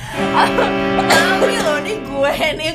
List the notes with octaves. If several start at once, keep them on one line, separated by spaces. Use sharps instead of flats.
G3 C#4 E4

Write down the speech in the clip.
Gue nih